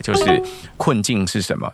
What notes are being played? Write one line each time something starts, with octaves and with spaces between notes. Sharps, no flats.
G4
D#4
F#4